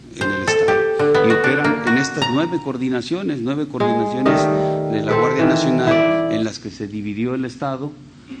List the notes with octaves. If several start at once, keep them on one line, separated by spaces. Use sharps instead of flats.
C5
A4
G4
D3
B3
F#4
D4
A#3
F#4
A#5
G#3
D#3 G3 A3 D#5
C4 A4 B4
D#3 E3
E4 D5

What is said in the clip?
en el Estado. Y operan en estas nueve coordinaciones, nueve coordinaciones de la Guardia Nacional en las que se dividió el Estado